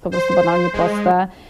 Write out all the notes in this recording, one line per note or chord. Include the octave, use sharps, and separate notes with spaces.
C5
G#3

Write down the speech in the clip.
po prostu banalnie proste.